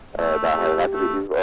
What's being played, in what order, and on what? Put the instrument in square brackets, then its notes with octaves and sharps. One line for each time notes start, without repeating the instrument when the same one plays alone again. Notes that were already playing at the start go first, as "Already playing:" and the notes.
[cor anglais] A3
[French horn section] G4
[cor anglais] A3